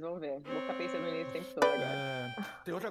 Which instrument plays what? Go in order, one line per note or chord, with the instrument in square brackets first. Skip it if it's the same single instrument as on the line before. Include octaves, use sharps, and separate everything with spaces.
[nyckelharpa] C4 C#5
[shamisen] B4 D5 [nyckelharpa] G5